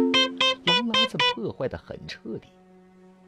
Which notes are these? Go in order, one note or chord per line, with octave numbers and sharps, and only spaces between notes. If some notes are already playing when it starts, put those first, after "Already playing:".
Already playing: C4 F4 A4
C5
C5
B4
C5
B4